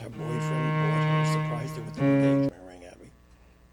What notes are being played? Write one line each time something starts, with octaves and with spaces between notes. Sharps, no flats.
D#3
C#3